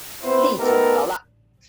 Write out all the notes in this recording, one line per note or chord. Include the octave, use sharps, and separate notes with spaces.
B3 C4 E4 B4 C5
A3 B3 D#4 G4 A4 A#4